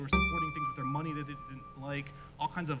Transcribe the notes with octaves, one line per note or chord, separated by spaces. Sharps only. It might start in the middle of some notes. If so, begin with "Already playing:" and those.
C#2 F#3 G4 D6